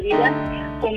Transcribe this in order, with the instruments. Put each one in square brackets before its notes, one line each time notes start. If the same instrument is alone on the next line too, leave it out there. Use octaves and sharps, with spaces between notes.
[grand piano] D3 A3 D#4 G4